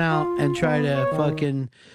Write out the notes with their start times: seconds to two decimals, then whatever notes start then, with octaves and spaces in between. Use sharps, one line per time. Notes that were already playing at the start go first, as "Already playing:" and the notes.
0.10 F4
0.63 B3
0.94 C#5
1.12 D#3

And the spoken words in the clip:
out and try to fucking,